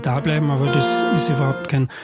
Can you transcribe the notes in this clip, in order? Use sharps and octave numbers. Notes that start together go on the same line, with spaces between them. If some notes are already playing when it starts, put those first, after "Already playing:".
Already playing: A#3
A3
F3 G3 A#3 F4
F3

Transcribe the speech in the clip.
da bleiben, aber das ist überhaupt kein